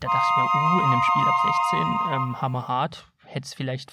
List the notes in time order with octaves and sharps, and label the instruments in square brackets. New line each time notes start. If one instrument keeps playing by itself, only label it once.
[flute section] F5 A#5 C6 D#6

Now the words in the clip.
Da dachte ich mir, uh, in dem Spiel ab 16, ähm, hammerhart, hätte es vielleicht